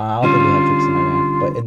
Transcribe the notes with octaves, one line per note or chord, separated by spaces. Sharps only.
D3 G3 C#4 F4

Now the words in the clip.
I don't think we have troops in Iran, but in